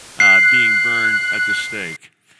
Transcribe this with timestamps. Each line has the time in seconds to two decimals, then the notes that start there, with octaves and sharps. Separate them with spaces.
0.20 F#6 C7